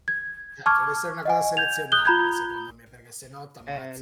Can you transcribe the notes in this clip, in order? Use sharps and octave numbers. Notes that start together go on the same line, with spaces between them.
G#6
A5 C#6 D6 F6 G#6
D#5 F#5 G#5
G6 G#6 F7
D#6 F#6 G6 G7
F4 A#5 B5 G6 G#6